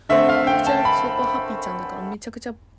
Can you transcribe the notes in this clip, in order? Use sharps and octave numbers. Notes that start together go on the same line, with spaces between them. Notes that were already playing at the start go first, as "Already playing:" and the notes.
D3 A3 C4 E5
F5
G5
A5
B5